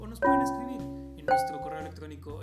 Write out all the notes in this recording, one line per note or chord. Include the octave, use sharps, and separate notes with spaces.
C#4 F4 C#5
C5 G5